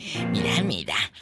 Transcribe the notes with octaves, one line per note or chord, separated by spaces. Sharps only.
A#2 F3 C4 F4
A#4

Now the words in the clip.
Mira, mira,